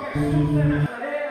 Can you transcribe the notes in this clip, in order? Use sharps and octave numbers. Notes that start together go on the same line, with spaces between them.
D3
D3
D3
D3